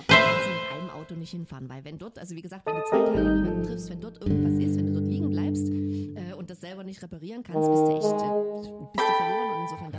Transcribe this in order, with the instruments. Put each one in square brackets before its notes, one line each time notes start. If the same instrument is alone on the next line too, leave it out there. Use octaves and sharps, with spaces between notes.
[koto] B4 C5 E5
[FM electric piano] A4 D#5 A5 D#6
A3 C4 G4 G#4 A#4 D#5
G#1 G3 D#4 G6
F3 A4
[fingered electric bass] G2 D3
[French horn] D#3
G#3
[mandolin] A4 G5 B5